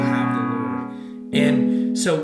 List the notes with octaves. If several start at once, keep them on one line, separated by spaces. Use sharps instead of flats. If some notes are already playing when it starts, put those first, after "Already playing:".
Already playing: B2 G#3 B3 C#4
G#3 B3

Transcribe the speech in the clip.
have the Lord. And so